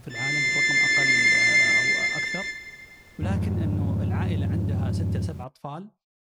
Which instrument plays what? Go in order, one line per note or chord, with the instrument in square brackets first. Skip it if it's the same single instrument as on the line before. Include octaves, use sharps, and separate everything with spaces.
[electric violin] A6 C7
[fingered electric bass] F2 G#2